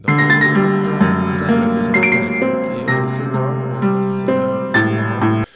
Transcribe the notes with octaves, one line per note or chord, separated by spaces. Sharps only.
D3 C7
A#6
A6
A#6
G3
F#2
A#3
F#3 C7
D7
C7
C4
C3 A#6
C3
G3
C4
A2 A6
A2